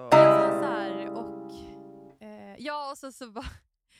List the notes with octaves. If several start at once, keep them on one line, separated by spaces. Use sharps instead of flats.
C#3 G3 G#3 E4 D#5 A#5